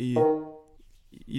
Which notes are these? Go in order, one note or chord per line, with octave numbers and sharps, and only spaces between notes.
D#3